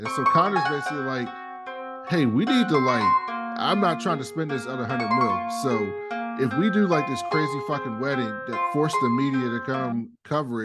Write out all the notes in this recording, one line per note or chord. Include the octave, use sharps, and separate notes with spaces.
C4 C#6
C#6
F#4
G#5
F#5
C4 F#5
F#4
C4
F#4
C4 F#5
C6
F#4
C6
A#3
F4
G#4
A#3
A#3
C#6
C6
C#6
F4
G#4
A#3
C4
F4
G#4 C6
C4
C4
F4
G#4 C6
C4
A#3